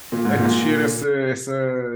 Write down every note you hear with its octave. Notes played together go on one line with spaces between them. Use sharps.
A#2
G#2
A#2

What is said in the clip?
a crescer essa, essa